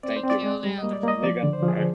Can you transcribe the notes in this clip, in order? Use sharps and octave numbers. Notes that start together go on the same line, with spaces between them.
C4 D5
C5
C4
D5
G#3
G3
A#3 D#5
D5
A#3 D#5
F3 D5
D3
C5
F3
G#4